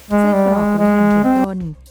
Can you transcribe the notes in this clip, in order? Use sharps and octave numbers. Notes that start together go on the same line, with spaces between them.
G#3
G3
G#3
G#3
C4